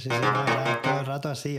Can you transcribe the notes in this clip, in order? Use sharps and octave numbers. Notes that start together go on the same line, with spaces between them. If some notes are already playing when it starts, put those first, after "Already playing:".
A#2
G#2
G#2
A2
A#2
C3